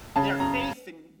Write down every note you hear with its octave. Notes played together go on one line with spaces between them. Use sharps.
C#3 A5
F#2 A#5